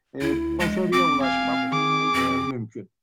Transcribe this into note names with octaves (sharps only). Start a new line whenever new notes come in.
D2 E4
G#3
E1 C4 D6
F5 G#5
D#3 G#4 D6
F2 C4